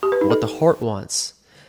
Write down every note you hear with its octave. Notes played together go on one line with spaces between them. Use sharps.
G4
B4
D#4
A4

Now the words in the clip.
what the heart wants.